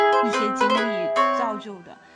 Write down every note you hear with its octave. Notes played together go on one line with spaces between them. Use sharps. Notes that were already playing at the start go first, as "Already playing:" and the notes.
Already playing: E4 G#4
C5
C4 B4
B4
C5
E4 G#4 B4
C4 C#5